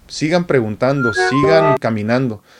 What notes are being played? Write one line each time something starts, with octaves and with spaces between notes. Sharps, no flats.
F6
F#4 A#4 G#6
C6
G4 D#5
E5 A5 D#6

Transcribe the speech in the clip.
sigan preguntando, sigan caminando.